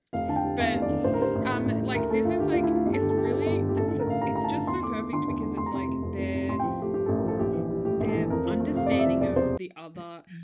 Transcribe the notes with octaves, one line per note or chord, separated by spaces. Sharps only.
F1 F5
D3 A5
G5
G3
E2 F5
F1
D5
D3
A1 C5
A#4
G3 C5
A1
A2
A1
G3
D2 A#4
A3 A4
D2 F4
D3 G4
D2 F4
E4
A3 F4
G1 G4
A4
D3 G4
A4
G3 G4
A4
G2 G4
A4
G1 G4
D3
G4
A1 A4
D3 A4
A#4
A1 F5
G2 A#5
A1 A#5
A5
D3
E2 C6
A3 D6
E2
D3 C6
E2
A3
F1 C6
A#5
C3 C6
F1
F2
F1
C3
A1 C6
F3 G5
A3 G4
G2 G4
A1 A4
A#4
F3 A4
A#1 G4
E3
G3
A2 G4
A#1
A4
E3
F2 A#4
F3
A3
C3 F5
F2 D5
E5
F3
E1 D5
C3 C5